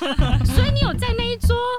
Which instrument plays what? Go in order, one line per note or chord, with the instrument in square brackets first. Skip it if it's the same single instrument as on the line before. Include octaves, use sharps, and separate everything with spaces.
[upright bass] C#3
G#2
F#2
F#2
A#2
D#3
F#2
E2
F#2
E2